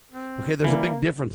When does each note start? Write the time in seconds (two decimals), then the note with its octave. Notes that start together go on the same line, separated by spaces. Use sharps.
0.12 C4
0.64 E3 G3 A#3